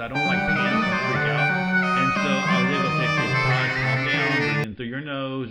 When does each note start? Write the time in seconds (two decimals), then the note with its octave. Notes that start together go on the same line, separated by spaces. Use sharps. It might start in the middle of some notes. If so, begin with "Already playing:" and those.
0.15 D3 G5
0.25 F#3
0.32 F#5
0.37 G3
0.48 D#3 F#5
0.56 G3 D#5
0.65 D5
0.71 A3 D#5
0.82 F#3 D5
0.93 C5
0.99 C3
1.04 D5
1.15 D3 F#5
1.26 F#5
1.38 G5
1.49 F#3 F#5
1.74 F#5
1.83 D#5
2.16 G3 C5
2.33 G3
2.45 D#3
2.50 F#3 D5
2.72 D#5
2.77 F#3
2.84 D#3 D#5
3.01 D5
3.17 D3 C5
3.26 C3
3.34 A4
3.45 C3
3.51 F#4
3.59 D#4
3.68 F#4
3.76 G4
3.84 A4
3.96 D4
4.07 D4
4.14 D#3
4.18 D3 D#4
4.29 D#4
4.40 D4